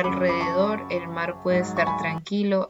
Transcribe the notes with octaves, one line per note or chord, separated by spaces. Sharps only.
F#2 C#3 F#3 B5 D6
B5 D6
A5 C#6
G#2 F#3
C#6
G#5 B5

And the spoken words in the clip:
alrededor, el mar puede estar tranquilo,